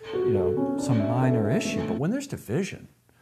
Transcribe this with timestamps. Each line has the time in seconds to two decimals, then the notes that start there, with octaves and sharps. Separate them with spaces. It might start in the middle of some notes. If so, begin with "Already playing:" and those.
Already playing: A4
0.13 F#4
0.35 A4
0.57 C#4
0.78 D4
1.00 E5
1.22 A4
1.44 E5
1.65 A3